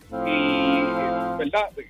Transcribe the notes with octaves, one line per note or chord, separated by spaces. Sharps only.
A2 F3 C4 F5